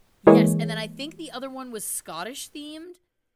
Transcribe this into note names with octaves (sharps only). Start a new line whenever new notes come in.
E3 G#3 A#3 G#4 C#5